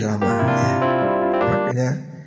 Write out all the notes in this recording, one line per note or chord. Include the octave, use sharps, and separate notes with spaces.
A#3 G4
F4
C3 E4
D4 F4
C3
C4 E4 F4
G3
F4
C4
G3 A#3 D4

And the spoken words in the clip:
lama ya. Makanya